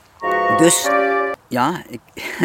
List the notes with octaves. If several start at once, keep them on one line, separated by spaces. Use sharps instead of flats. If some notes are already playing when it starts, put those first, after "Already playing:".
G#2 F3 F#4 B4 A#5 C#6
C#4 F4 G4 D5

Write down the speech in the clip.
Dus, ja, ik,